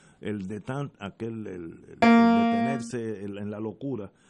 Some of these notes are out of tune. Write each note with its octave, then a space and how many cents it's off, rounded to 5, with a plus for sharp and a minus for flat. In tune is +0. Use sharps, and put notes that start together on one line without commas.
A#3 -10